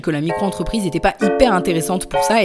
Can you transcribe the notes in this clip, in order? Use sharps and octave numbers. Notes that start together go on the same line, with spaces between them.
G#4 C5 D#5 F#5 A5
C#4 F4 A4 D5 F5
G#4 C#5 F#5 A5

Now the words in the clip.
que la micro-entreprise n'était pas hyper intéressante pour ça.